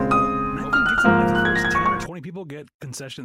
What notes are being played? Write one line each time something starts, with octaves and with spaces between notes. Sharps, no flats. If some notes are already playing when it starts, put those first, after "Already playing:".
Already playing: C#3 G#3 C4
D#6
F6
F#6
F6
G#2 F3 A#3
F#6
G#6
A#6
G#6
C#6
C#6